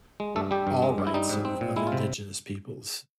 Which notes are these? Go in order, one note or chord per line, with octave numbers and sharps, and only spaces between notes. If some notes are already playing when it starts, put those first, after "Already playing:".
G#3
G2 A3 A4
G3 G4
G2
G#3
G2
E4
G3 D#4
G#2
C4
A#2
G#3 E4
F4
C3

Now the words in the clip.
all rights of, of indigenous peoples.